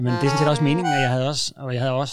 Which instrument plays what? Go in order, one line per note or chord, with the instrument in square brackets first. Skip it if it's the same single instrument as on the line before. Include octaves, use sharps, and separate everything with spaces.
[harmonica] F3
C#4 A4
A#3
F#5 G5